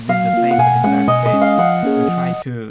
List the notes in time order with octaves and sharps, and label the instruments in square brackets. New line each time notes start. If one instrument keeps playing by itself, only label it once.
[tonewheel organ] F#3 [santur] F5
[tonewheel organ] A#3 F4
[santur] F#5
[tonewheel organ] B2 [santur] G#5
[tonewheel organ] G#3 C#4 [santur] F#5
[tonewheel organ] B2 [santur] D#5
[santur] D#5
[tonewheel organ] G#3 C#4
[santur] F5
[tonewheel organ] F3 [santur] F#5
[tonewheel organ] A#3 C#4 G#4
F3